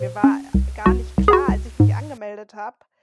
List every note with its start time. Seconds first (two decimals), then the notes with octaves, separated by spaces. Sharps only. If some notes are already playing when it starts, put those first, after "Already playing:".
Already playing: A#2 C5
0.24 C#4
0.54 C2
0.86 C2 F#4
1.18 C2
1.28 G#4
1.33 F#4
1.48 C2
1.80 G#2